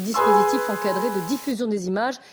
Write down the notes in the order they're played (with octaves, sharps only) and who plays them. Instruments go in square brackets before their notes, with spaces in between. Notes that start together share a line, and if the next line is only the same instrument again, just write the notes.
[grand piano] G#4 B4 G#5 C6 E6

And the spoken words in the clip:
dispositif encadré de diffusion des images.